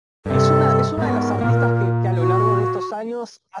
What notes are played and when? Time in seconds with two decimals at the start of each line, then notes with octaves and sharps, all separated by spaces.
0.26 G2 C3 A4
0.97 G#2 B3 A#4
1.41 A#2 A#3
2.17 F#4